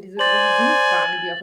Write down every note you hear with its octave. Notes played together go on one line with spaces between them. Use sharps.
C5 D5 G#5 A6 F#7